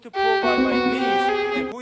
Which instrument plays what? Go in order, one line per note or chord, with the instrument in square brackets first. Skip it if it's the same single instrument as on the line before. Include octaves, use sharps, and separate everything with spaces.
[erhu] G4
[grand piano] B3 [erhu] F#4
[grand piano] C4
[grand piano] B3 [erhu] F#4
[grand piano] C4
[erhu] G4
G#4
[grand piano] C4